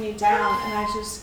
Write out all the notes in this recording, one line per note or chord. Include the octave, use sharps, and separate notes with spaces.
G#5
A#4
C6